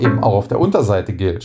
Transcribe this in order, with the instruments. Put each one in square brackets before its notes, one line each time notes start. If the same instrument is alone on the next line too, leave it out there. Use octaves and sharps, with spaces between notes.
[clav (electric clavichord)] A3 C4 C#4